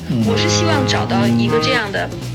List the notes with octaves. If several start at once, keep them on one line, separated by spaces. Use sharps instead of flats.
G#2
A#2
D#3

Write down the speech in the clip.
嗯我是希望找到一个这样的，